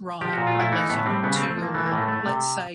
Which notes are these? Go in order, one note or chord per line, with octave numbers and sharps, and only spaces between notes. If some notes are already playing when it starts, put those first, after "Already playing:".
F3 G4
A#2 F#4
F4
A3 E4
E3 D#4
A2 B3
G3 C4
C#3 B3
A3 C4
F3 A#3
E3 A3
A#3
A2
A3
A3
C3